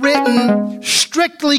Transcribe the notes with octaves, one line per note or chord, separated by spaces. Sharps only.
B4
C#4
B4
B3
G#3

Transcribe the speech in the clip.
written strictly